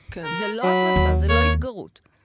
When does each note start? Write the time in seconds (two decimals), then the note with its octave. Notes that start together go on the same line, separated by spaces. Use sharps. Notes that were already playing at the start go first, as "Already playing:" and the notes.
0.24 A#4
0.63 F#3 B5
0.96 D#2
1.30 A#3 C#5